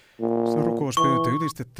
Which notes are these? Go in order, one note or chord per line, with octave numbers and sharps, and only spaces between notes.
A#2
E3 C#6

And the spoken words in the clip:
Se on rukouspyyntö.